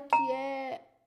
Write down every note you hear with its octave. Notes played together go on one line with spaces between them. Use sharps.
A#5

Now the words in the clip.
que é